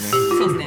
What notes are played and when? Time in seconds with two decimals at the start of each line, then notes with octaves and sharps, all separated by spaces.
0.13 G4
0.31 F4
0.40 F#4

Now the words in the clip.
そうですね。